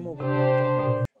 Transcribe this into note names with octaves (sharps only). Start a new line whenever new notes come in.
C3 D4 G4 C5
B2
A#2